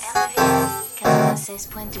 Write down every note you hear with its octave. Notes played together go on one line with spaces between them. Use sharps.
F#4 G#4
F2 C3 D#3 G4 A4
D2 C3 D#3 F#3